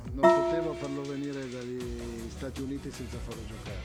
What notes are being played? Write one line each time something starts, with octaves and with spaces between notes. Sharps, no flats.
F4 E5 A#5 E6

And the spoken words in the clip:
Non poteva farlo venire dagli Stati Uniti senza farlo giocare.